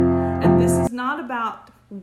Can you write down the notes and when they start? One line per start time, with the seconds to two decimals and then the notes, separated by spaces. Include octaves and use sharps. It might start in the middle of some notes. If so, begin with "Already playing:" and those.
Already playing: F2 C3 F3
0.44 F2 C3 F3